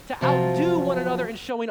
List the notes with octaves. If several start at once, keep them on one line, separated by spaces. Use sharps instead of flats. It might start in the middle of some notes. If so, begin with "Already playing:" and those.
C3 F3 F#3 F4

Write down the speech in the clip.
to outdo one another in showing